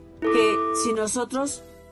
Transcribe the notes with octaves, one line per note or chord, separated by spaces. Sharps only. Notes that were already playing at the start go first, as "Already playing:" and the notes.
E4 A4 D6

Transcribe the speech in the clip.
que si nosotros